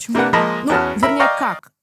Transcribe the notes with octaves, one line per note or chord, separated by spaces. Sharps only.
C3 A#3 D4 B4 F#5
F3 G#3 A#3 D#5 A5 B5
E2 C#4 F#4 A5 F6
A#4 E5 B5 E6
D5 D#5 F5 G5 A#5 C#6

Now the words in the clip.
Почему? Ну, вернее, как?